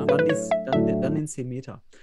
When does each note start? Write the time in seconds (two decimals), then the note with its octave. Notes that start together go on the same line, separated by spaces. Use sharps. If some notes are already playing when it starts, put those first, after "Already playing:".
Already playing: A2 F#3 A3 D4 A4
0.09 B4
0.19 B4
0.29 C#5
0.51 E5
0.72 A2 F#3 A3 D4 A4 E5